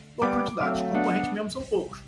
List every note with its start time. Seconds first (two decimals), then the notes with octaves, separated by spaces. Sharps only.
0.22 G3 B3 D6
0.60 F#3 A3 C4 E5 F5
0.94 B3 D4 F#5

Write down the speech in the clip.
ou candidatos. Concorrentes mesmo são poucos.